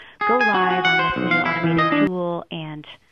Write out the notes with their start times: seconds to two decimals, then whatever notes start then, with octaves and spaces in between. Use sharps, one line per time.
0.21 G#4
0.41 G#5
0.54 F#4
0.71 F#4
0.85 F#5
0.99 C5
1.16 B1
1.31 F5
1.45 E4
1.64 E3
1.78 D#5
1.92 D4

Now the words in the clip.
go live on this new automated tool and